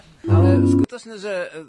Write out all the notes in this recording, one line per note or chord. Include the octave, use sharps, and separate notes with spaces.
E4
G2 F4
C#4
B3
C#4